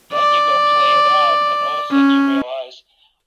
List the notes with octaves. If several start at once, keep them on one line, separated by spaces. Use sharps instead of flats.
D5
C#4